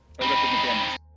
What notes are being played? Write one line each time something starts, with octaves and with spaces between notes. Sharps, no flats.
C4 D#4 B5